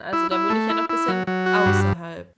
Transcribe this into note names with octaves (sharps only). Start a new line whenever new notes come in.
E4
E4
A3
E4
E4
F#3
F#3
F#4
G2